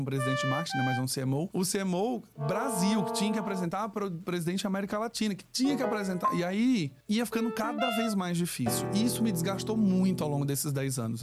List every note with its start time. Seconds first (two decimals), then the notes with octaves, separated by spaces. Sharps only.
0.19 D5
0.71 G5
2.36 A3 A#3
5.65 D#3 F#4
5.83 G#4 B4 D#5
6.24 C6
7.32 A4
7.63 D4
7.78 E5 F5
8.66 E2 B2 G3 G4 F#5